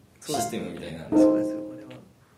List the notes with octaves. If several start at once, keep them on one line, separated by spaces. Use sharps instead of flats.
F5
D#4 A4 C5